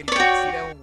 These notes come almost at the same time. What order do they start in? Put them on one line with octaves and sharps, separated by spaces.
D5 C#5 G5 F#4